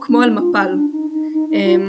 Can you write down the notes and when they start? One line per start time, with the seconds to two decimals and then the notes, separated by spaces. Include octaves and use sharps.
0.09 D4
0.24 D#4
0.39 F4
0.55 D#4
0.71 D4
0.92 D#4
1.13 D#4
1.34 D#4
1.49 D#4
1.64 F4